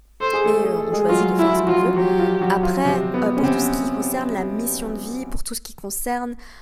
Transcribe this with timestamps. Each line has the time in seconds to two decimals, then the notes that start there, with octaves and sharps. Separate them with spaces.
0.20 A4 C5
0.33 G#4
0.45 A3 A4
0.64 G#4
0.78 A4
0.92 G#3 G#4
1.09 F#3 F4 F#4
1.39 E4 F4
1.48 F#4
1.56 F3 F4
1.67 F#3 F4 F#4
1.96 F#3 F#4 G4
2.19 F3 F4
2.41 F#3 F#4
2.63 F3 F4
2.85 C3 C4
3.14 B3
3.37 C#4
3.43 C3 C4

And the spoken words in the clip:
Et on choisit de faire ce qu'on veut. Après, pour tout ce qui concerne la mission de vie, pour tout ce qui concerne